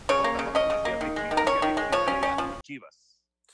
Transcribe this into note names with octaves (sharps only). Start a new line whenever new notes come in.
C#3 C#5
A#3
C#3
C#4 D#5
C#3
A#3
D#3
G#3
D#3
A#4
C#4 C#5
D#3
G#3
F3 C#5
C#4
C#4
F3